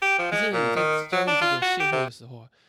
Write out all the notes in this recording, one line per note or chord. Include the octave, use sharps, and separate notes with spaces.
G4
F3
G#3
A#2
D#3
F#3
D4
F4
F#4
G4
C3